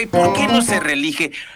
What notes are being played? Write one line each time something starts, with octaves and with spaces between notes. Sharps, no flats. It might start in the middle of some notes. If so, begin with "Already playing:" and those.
F3
G3
G#3
A#3
G#3